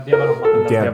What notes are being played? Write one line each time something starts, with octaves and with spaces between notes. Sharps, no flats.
A#4
A4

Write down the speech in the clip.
der war nochmal anders, Der